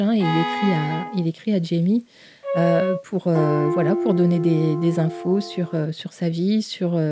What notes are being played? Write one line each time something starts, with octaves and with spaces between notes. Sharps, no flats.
B3 G#4
C#5
F4 A4 E5 G5